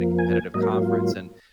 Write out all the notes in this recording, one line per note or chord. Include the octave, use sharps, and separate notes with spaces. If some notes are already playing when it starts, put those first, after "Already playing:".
Already playing: F2 F3 A#3
G#5
G#2 F#3 A#3 D#5
A#4
F#4
F4